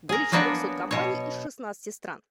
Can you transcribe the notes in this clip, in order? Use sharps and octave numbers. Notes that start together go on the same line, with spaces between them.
G#4 A#4
F#3 A#3 B3 D4 F#4
B2 C#5